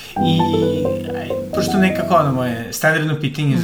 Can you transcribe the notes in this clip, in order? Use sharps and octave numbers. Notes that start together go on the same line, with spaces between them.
G2 E3 B3 G5
A5
A4
B4
B4
C5
B4
C5
F#2 E3 B3 D#5
F#5
E5
D#5
E5